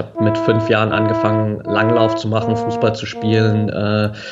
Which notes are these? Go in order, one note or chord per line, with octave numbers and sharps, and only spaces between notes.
E4
E4
E4
A#3
A#3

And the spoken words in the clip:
habe mit fünf Jahren angefangen, Langlauf zu machen, Fußball zu spielen, äh,